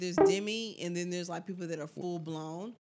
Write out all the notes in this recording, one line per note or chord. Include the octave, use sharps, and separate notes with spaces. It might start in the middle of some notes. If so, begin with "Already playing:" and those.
D#4 G4